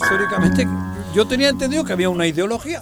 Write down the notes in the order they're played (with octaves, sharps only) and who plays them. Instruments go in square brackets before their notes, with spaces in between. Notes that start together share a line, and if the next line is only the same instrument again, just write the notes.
[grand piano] C#6 G6 G#6
F#2